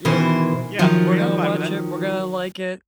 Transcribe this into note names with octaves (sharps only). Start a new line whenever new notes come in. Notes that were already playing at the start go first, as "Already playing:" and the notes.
B2 D#3 E3 C5
D#3 F3 F#3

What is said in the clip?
Yeah. Yeah, We're mean, I'm gonna fine watch it. We're gonna like it.